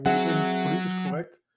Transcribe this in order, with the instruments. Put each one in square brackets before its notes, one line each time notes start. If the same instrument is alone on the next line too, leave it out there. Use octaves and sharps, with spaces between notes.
[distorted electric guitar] F#3 [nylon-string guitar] C4 G#4 E5 [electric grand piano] F#5